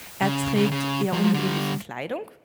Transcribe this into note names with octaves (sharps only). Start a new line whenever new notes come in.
C#3
B1 C#3
C#3
F3 F#3
D3 G3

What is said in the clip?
Er trägt eher ungewöhnliche Kleidung,